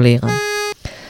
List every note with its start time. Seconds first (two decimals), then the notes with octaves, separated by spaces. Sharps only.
0.25 G#4